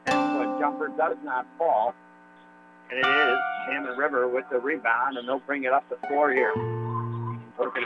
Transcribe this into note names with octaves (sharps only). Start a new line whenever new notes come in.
C4 D4
F5 F#5 D6
F#5
A4
A#2